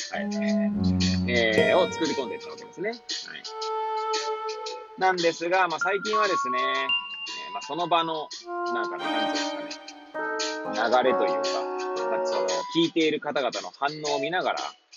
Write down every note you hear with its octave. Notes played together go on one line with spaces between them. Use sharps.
G#3
F#2
A#4
A4
F6
C#6
F7
F4
D4 D#4 G5
D#4 A4
C4 D#5 G#5
C#4 F#4
A#3 A#4
B4 D#5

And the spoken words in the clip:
い。えー、を作り込んでいったわけですね。はい。なんですが、まあ最近はですね、えー、まあその場の、なんか、なんつうんですかね、流れというか、まあその、聞いている方々の反応を見ながら、